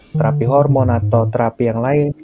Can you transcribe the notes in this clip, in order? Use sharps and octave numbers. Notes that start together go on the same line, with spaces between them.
D#3
D3
C#3
C3
A2
F#2
G2
G#2
A2